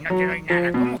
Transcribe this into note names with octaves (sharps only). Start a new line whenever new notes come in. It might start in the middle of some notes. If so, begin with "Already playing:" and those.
F#3
F3
B2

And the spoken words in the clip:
no te doy nada. ¿Cómo